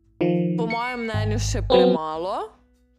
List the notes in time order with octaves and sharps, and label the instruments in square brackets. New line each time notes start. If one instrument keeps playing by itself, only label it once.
[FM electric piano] D#3 F3
C#7
G#1
F#3 B3 C4